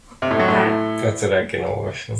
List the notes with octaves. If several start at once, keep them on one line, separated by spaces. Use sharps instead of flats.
C3
A2
F#3
A2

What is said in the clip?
pár... Egyszer el kéne olvasni.